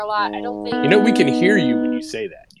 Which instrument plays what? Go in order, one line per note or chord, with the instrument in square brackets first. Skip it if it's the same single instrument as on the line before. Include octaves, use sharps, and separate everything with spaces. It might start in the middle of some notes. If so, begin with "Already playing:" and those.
[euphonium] G#2
[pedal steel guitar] B3 [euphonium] D#4